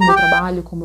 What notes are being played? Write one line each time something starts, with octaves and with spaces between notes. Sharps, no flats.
A#5
G4
G5